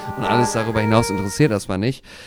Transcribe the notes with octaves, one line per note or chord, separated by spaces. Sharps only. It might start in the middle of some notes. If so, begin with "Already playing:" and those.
Already playing: G#3 D4 G4
A#4
G#4
G#4
A#4